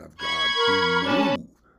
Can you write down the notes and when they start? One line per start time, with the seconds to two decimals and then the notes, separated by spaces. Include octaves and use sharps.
0.18 B5 C#6 G#6
0.56 A#4
1.04 C#4 D4 A5 B5